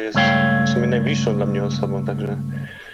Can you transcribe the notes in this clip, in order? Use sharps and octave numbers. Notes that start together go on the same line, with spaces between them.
C#2 G2 A3 C#5 F5 G5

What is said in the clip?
jest w sumie najbliższą dla mnie osobą. Także